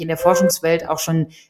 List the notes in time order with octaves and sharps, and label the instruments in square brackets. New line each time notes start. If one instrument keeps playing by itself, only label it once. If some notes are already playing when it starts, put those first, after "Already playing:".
[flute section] C5